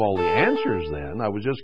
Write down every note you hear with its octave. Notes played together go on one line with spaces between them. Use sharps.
A4